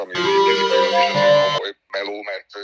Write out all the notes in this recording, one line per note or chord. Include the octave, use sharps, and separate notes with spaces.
F3 F4
G3 G4
A#4
C5
F5
D3 D5